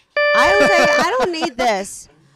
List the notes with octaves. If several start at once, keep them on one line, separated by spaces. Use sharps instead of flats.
D5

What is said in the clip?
I was like, I don't need this.